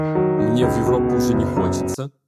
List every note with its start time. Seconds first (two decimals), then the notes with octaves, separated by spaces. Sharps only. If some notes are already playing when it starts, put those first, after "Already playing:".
Already playing: D#3
0.15 F#3
0.38 D#4
0.62 C#2
0.86 B2
1.09 B3
1.33 F#1
1.56 F#2